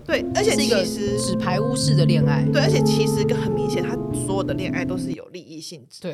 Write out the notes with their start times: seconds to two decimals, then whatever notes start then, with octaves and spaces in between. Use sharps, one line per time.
0.09 C4 E4
0.19 F4
0.31 B2
0.44 G#4
0.50 A3
0.69 B2 B4
0.88 C4
1.07 B2 C5
1.26 A3
1.45 D3 C5
1.64 C4
1.83 D3
2.02 A3
2.21 D3 B4
2.41 C4
2.46 A4
2.59 D3
2.66 A4
2.72 G#4
2.78 A3
2.97 B3 A4
3.17 B2
3.22 A4
3.35 B2
3.48 G#4
3.55 B3
3.73 B3 F4
3.92 B2 E4
4.11 B2 D4
4.30 B3 D4
4.49 E3 E4
4.68 C4
4.87 E3